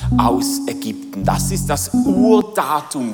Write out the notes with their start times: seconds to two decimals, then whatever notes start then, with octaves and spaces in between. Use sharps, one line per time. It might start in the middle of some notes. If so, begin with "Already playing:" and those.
Already playing: B1 B2
0.12 B3
0.30 C#4
1.21 F#1 F#2 C#3
1.94 B3
2.06 C#4
2.17 B3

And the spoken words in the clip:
aus Ägypten. Das ist das Urdatum,